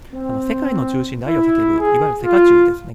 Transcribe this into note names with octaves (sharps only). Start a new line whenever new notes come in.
C4
E4
G#4
F4